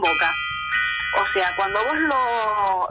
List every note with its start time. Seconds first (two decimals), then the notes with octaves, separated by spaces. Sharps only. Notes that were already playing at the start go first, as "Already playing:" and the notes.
0.05 D#6 F6 B6 D7 D#7 G7
0.72 F#6 A#6 B6 D#7 F#7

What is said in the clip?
boca. O sea, cuando vos lo,